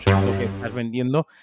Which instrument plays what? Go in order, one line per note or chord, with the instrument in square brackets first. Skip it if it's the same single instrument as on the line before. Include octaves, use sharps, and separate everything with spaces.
[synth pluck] G2